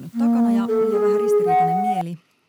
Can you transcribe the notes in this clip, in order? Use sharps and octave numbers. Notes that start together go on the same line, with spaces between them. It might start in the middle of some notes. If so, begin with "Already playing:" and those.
A#3
A4
G#4
F#5